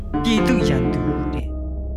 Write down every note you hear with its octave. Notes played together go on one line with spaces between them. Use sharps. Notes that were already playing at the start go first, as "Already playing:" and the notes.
D3
F3
A3
D3
D3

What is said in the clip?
ပြည်သူရန်သူတဲ့